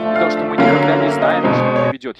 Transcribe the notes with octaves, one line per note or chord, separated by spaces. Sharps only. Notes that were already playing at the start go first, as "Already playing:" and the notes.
Already playing: F3 A3 D4 F4
F5
E5
D3 F#3 A#3 C#4 F5
E5
D#5
B2 G#3 C4
C#5